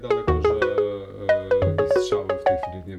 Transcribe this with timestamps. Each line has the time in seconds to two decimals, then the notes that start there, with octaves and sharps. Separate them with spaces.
0.11 G#4
0.28 D#2 D#3 F#4
0.45 G#4
0.62 F#4 B4
0.78 G#4
1.29 B4 D#5
1.51 B4
1.62 F#2 D#3 G#4 C#5
1.78 G#4 C#5
1.91 C#5
1.96 F#4 B4
2.12 G#4
2.29 G#4 C#5
2.46 C#5 F#5
2.63 D#5 G#5